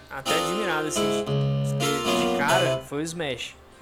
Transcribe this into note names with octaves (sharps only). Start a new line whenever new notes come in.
C4 D4 D#4 F4 A4
G#2 E4
C#2
A#3 F4 A4 A#4
F#2 F#3 A#3 B3 F4
C3 E4 A4 B4